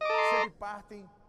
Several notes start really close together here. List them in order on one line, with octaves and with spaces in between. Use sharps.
D#5 D6 A4 A#5 C6